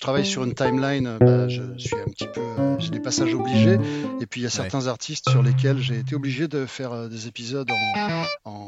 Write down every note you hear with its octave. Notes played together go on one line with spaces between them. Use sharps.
G3
A4
B2
A#4
D5
A#4
C#3
E3
D4
E4
G4
A2
D3
C4
C3
G5
G#3
E3
D5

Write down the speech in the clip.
travaille sur une timeline, euh, bah, je suis un petit peu, euh, j'ai des passages obligés. Et puis il y a certains artistes sur lesquels j'ai été obligé de faire euh, des épisodes en, en,